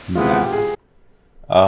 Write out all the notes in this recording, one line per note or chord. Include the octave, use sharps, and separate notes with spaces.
C3 E3 G#3 B3 F4
G4
G#4